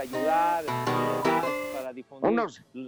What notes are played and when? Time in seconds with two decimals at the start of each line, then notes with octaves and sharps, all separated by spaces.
0.13 C4 D#4
0.68 B2 A3
0.86 B2 D#3 G3 G#3 B3
1.24 E3 G3 B3 E4 G4 A#4
1.43 D4 C5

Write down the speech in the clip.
ayudar y demás para difundir Unos-